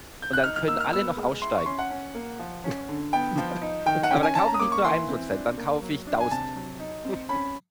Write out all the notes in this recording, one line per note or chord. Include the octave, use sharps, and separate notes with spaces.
G6
F#6
D#4 F6
F6
A#3 E6
F6
B3 E6
G#3
E4 C6
C#6
C#4 C6
F#5
C#4
A#3
F3
C#4
D3
B3 G5
F3
D#4
D#3 G5
F#5
C#4 G5
G#5
C#4 A5
A#5
D#6
A#3 D6
C#6
E3 C6
C4
D4
A#3
F#3
D4
G#5
C3 A5
F#3
D#4
C4
C#4 B5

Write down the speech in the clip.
und dann können alle noch aussteigen. okay. Aber dann kaufe ich nicht nur ein Prozent, dann kaufe ich tausend.